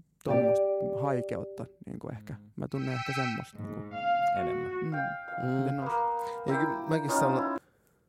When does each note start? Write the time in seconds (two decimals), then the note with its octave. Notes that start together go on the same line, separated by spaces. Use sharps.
0.28 G4 D5
2.68 G5 E6 B6 C#7 D#7
3.54 G#2
3.94 F5
4.37 F#4
4.92 F5 G5
5.28 F5
5.82 A#3 B3
6.48 A#3 E4 G5
7.08 B3 C#4 D#4 F4
7.38 E4